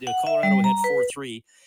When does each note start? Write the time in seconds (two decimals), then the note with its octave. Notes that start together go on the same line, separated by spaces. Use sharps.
0.07 F#5
0.27 E5
0.43 G3
0.64 A#5
0.84 B4